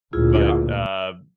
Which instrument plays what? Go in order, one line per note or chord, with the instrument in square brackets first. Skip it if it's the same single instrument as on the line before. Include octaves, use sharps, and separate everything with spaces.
[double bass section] D2 A#2 [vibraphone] E4 F4 G#4